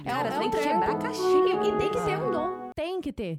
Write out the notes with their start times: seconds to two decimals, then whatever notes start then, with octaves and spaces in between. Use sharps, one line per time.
0.16 F#2 D#3 F#3 B3 A4
0.50 A4
0.84 G#2 E3 B3
1.18 F#4
1.52 D#2 D#3 A3 G#4
2.19 B2 G#3 B3 F#4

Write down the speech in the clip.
É, Cara, é um tem que trampo. quebrar a caixinha. E, e tem que ter um dom. Tem que ter.